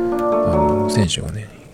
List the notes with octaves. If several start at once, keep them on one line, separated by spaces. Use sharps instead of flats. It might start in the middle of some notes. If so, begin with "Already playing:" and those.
Already playing: F3 A#3 F4
D4
A3
F#3